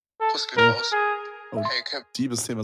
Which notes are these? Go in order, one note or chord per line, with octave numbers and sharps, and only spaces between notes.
A4
A#4
G#4